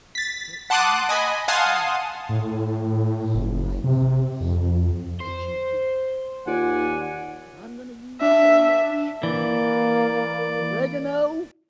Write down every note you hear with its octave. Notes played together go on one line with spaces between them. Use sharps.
A6 B6
F#5 A5 C6 D6 D#6 F#6
D#5 G#5 B5
F5 F#5 G#5 A5 C6 D#6
A2
F#1
C3
F2
C5
D#2 F4 D5 F#5 G#5
D4 E5
E3 A#3 D5